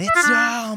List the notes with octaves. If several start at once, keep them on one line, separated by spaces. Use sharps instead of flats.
E5
F4
D4